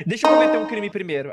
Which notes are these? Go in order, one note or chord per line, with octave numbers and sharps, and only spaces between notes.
D#4